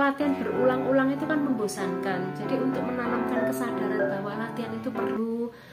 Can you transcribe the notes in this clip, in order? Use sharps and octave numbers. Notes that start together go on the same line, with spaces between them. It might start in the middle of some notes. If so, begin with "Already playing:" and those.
F#2
D3 G3 D4
D3
A3 C4
B2
G3 C4 E4
D3
F#3 C4 E4
F#2
F#3 A3 C4 E4
C3 E5
F#3 C4 E4
D3 D5
A3 E4
A2
G3 C4 E4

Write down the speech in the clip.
latihan berulang-ulang itu kan membosankan. Jadi untuk menanamkan kesadaran bahwa latihan itu perlu